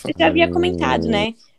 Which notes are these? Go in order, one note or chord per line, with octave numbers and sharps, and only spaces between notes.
F2
E2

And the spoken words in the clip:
falar. Eu já havia comentado, né?